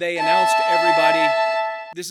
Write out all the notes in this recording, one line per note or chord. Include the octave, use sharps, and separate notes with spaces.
E5 A5